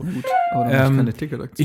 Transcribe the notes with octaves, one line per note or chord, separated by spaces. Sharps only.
C5
F#5
F5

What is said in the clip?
gut, aber dann Ähm, keine Ticketaktion.